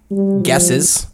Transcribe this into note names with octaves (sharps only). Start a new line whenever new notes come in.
G3
F3